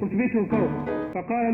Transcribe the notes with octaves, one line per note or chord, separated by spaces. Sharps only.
D#2 D3 B3
D#4 G#4 B4